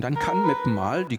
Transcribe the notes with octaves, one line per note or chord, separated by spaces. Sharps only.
A#4
B4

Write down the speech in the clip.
dann kann mit dem Mal, die